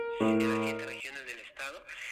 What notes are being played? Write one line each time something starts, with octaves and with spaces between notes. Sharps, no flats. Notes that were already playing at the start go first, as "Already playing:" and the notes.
Already playing: A#4
A2